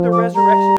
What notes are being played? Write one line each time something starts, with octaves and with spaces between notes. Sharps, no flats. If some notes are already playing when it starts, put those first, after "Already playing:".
Already playing: F3
D6
G3 A#5